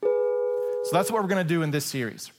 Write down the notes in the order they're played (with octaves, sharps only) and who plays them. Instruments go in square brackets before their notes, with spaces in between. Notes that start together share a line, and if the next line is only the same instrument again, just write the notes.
[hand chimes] G#4 B4